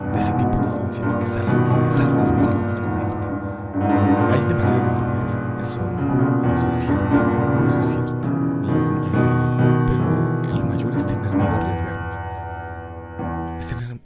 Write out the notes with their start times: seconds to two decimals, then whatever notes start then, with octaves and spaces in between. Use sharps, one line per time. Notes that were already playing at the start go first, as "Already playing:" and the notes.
Already playing: E2 G2 B2
0.13 E2 G#2
0.35 G#2 B2
0.58 G2 A#2
1.02 G2 A#2
1.47 B2 D#3
1.70 B2 D#3
1.92 A#2 C#3
2.15 G#2 B2
2.37 G2 A#2
2.83 E2 G#2
3.28 G2
3.73 G2
3.81 G#2
3.89 G2
3.98 G#2
4.06 G2
4.17 G2 A#2
4.63 G#2 B2
5.97 C#3
6.09 B2
6.18 A#2 C#3
6.43 E2
6.88 G2
7.10 G2 A#2
7.33 A#2 C#3
7.47 C#3
7.55 B2 D#3
7.78 B2 D#3
8.23 C#3 E3
8.68 B2 D#3
9.13 B2 D#3
9.58 B2 D#3
9.99 E3
10.04 B2 D#3
10.48 A#2 C#3
10.94 G2
11.32 G2
11.39 E2
13.19 E2